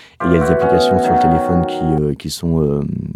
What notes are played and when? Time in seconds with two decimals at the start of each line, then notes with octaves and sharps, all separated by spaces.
0.20 A2 E3 F4 G4
0.41 E4 F#4
0.61 B3 C#4
1.03 D#3 F#3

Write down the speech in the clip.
Et il y a des applications sur le téléphone qui, qui sont